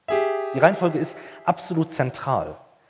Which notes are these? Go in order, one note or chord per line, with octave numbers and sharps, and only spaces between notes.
G4 G#4 E5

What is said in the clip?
Die Reihenfolge ist absolut zentral.